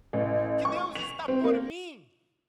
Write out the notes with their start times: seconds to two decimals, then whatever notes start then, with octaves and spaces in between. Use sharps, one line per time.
0.13 A1
0.65 C#6
0.95 F7
1.28 C4
1.44 A#3